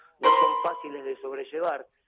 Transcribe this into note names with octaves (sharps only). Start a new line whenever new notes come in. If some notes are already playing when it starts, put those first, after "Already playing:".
A#4 C5 B5 C6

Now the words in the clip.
no son fáciles de sobrellevar,